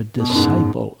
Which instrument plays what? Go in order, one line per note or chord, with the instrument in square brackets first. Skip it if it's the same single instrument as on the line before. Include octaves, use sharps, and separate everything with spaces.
[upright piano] B2
F#2
G#2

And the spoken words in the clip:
a disciple